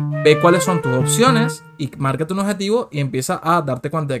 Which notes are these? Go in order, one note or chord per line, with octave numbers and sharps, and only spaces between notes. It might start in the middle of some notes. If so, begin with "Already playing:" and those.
Already playing: D3
D#5
D5
C5
A4
A#4
D3 A4
D#3 A#4